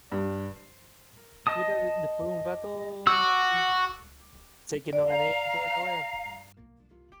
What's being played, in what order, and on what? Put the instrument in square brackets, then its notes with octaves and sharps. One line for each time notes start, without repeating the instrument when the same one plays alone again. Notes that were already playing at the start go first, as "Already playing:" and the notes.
[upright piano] G2
[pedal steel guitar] D#5 A5 D#6
[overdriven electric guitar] F#4 [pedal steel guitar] D6 E6
[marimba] D5
[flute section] F5 A#5